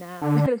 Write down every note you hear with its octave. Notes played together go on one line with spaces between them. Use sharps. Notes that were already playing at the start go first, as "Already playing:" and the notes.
D3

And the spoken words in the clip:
na meron